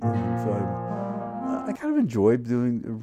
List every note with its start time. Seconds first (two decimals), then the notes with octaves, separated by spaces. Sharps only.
0.02 A#2 F3
0.90 G#3
0.95 G3
1.12 G#3
1.18 A#3
1.32 A#3
1.41 C4
1.56 C4